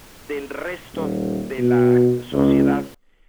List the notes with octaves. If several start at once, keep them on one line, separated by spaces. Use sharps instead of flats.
D#1
B2
C#2